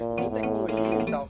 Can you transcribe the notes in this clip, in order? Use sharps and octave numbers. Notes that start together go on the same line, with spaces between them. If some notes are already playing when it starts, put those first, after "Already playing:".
Already playing: A#2
B3 C#4
A2
B3 C#4
A2 G#3 A#3
C#4
C4
B3
A#3
G3 A3